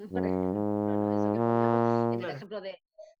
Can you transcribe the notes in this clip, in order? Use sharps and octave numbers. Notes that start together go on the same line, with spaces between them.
F#2
G#2
A#2